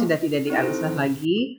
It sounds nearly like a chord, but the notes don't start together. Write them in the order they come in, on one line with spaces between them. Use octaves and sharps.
D#4 C4 E4 A4 C5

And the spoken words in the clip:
sudah tidak di Al Islah lagi.